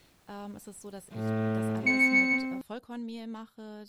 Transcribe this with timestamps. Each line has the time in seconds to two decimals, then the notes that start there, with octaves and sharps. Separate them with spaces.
1.14 A2
1.86 C4 C#7